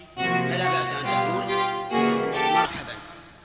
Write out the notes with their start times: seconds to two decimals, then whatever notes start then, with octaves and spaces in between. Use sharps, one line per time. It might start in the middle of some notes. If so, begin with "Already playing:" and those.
0.18 C3 F3 A#3 F#4
0.62 F#4
1.04 B2 G3 B3 F4 G4
1.47 F4 G4
1.91 C#3 E3 G3 A#3 F#4 G#4
2.34 G4 A4